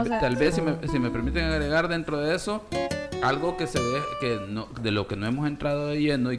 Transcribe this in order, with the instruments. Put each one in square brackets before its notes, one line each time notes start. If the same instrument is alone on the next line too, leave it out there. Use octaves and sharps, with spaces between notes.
[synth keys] A5
C5
E3
E4
C2
[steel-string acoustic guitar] C#4 F4
D4
F#4
D5